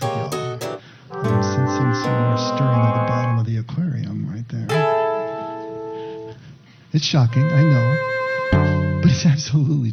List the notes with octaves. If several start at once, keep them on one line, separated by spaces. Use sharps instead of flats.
G#3 A#3 G4 C#5
F#4 A4 D#5 G#5
A#2 D3 E3 F#3 G4
D3 E3 F#3 G4
G2 A3 C4 D4
C4
B2 G#3 B3 A#4
C5 G#5 C#6
E4 G#4 A4
C5
F#2 D3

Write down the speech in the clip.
with y'all. I'm sensing some more stirring of the bottom of the aquarium right there. It's shocking, I know, but it's absolutely